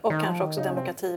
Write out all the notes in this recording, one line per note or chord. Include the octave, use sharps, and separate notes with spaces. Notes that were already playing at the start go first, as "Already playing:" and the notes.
D#3 D#4
F3
D#3
C#3 D#4
C#4
C3 C4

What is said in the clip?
Och kanske också demokrati.